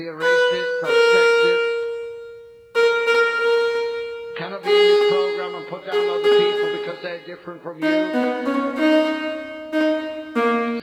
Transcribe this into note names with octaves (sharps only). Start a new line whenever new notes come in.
B4
A#4
A#4
A#4
A#4
G#4
G#4
G#4
G#4
D#4
B3
C#4
D#4
D#4
A#3